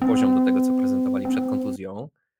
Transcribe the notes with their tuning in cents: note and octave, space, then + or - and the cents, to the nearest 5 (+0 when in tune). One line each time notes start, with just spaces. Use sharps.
C4 -35
C4 -25